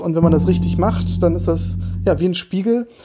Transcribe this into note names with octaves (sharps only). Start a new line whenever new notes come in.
F#1 F3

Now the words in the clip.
Und wenn man das richtig macht, dann ist das ja wie ein Spiegel,